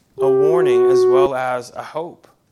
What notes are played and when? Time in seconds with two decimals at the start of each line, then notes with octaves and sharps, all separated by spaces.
0.19 G4
0.49 F#4